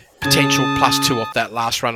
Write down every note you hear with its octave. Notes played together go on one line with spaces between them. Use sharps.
C#3 A5 D#6 G#6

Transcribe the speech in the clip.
potential plus two off that last run.